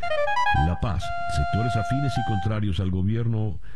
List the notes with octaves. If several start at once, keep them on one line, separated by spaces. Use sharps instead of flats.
F5
D#5
D5
G#5
B5
G#5
G5
F5
G5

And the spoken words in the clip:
La Paz, sectores afines y contrarios al gobierno